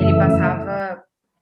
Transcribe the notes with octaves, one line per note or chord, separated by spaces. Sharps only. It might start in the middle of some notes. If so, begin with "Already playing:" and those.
Already playing: F#2 C#3 E3 A3 E5